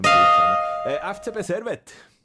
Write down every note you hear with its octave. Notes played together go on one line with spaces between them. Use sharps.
D#5 F5